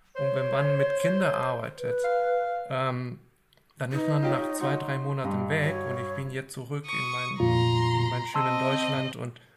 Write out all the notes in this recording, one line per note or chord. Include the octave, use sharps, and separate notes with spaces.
C5 C#5
B4
F5
D#4 B4
F4 G4 C#5 D#5
F#4 C#5 C6
G2 D#5
F#4 C#5
C#6 D#6
F2 A#2 F4 A#5 C6
C4 D#5 A5 C6 E6